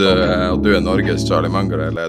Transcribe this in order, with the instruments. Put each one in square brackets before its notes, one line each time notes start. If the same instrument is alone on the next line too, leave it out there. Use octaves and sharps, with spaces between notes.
[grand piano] D2 C#3 G#3 C#4 E4
D2 C#3 G#3 C#4 E4
A2 F#3 C#4 E4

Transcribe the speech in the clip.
du at du er Norges Charlie Munger, eller